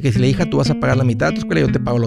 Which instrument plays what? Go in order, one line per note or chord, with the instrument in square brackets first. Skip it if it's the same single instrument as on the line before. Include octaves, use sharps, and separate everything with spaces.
[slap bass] A2 G3
A3
A#3
A2 B3
A3
B2 G#3